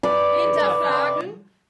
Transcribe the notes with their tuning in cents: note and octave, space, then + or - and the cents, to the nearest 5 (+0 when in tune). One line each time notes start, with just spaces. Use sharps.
B4 +0 D5 +0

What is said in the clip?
hinterfragen,